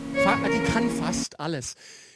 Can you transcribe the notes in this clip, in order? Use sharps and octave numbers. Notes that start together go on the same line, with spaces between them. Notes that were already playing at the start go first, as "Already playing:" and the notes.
Already playing: C#3 E3 A#3 C#4
C#5
A#4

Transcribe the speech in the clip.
Die kann fast alles.